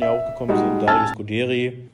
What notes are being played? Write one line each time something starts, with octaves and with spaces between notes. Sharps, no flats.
E5
G3 G#3 D#4 F#4
G#5 A5 E6 F6 G#6 A6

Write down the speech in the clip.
Jahr hochgekommen sind. Darius Guderi.